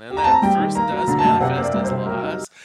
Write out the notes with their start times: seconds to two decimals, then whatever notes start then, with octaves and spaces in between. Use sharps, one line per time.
0.10 G4
0.17 A#5
0.24 C4 A5
0.32 A#5
0.42 G3 G5
0.58 D#3
0.75 A#3 A#5
0.91 F#3
0.97 A#5
1.08 D3 A#5
1.19 A5
1.25 F#2
1.40 C3 F#5
1.56 A#3 C5
1.62 D5
1.73 G3
1.84 C3 C5
2.05 F#3 A#4
2.22 D#4